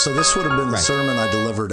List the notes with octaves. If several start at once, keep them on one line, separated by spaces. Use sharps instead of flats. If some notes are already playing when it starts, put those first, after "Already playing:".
Already playing: C#5 C#6 F6
D#6 G#6
G#6
C#6 F6
C#5